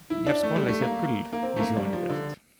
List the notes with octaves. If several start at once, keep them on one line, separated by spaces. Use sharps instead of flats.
E4
D4
A3
G3
A3
A#3
A#3
C4
A3
A#3
G3
F3
D3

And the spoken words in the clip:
järsku alles jääb küll visiooni pealt.